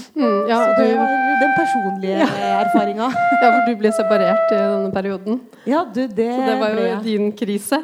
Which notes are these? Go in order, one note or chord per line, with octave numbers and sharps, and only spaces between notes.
D5
E5
G5
F5
F5
E5